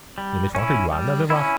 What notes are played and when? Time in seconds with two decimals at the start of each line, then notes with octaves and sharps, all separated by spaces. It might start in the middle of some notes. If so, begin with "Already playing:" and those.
0.18 G3
0.55 C#4 E4
0.92 G3
1.30 E4
1.35 C#4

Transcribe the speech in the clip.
你那床是圆的，对吧？